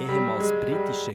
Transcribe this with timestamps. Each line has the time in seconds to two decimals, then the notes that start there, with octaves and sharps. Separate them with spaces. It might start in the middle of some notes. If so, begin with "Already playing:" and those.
Already playing: F#3
0.09 G3
0.40 G#3
0.72 G3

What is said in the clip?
ehemals britische